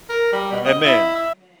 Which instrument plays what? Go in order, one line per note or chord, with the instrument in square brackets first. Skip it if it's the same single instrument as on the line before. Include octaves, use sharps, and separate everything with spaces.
[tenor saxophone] A#4
G3
B2
D#5
E4
E5